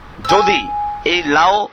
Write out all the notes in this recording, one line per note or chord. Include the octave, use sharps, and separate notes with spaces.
G#5 E6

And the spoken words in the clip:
যদি, এই লাউ